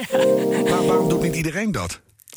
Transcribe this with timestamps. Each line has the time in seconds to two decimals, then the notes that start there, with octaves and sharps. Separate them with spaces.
0.11 C3 D#3 G3 A#3 C5
0.91 A#4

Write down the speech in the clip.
Waar, waarom doet niet iedereen dat?